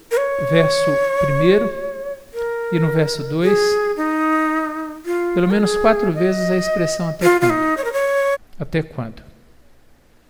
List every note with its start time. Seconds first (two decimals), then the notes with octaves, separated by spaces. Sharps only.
0.11 A#4
0.17 C#5
2.34 A#4
3.43 G#4
3.97 D#4
5.06 F4
5.51 A#4
5.60 G#4
6.15 D#5
7.23 F4
7.41 F4
7.50 D#4
7.77 C#5
7.84 A#4
7.93 C#5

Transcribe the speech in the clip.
verso 1 e no verso 2, pelo menos quatro vezes a expressão até quando? Até quando?